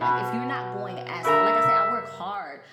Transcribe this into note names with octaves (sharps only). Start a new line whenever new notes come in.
B2
G2 A#4 E5 A#5